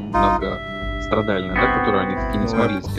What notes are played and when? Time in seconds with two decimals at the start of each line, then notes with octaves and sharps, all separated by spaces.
0.14 D#4 F4
0.41 E5
1.56 B3 C4 F#4
2.16 E4
2.52 C#4 G5